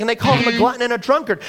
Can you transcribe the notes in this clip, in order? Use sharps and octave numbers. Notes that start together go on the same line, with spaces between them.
G3
C#3
A#3